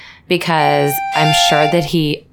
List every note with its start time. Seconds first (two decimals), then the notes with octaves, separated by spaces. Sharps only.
0.58 G5
1.12 F5 A5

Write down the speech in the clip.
because I'm sure that he